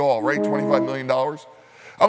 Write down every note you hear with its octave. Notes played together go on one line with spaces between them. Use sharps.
D#4
G#3 D#4
E4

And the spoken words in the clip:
all, right? $25 million. I'm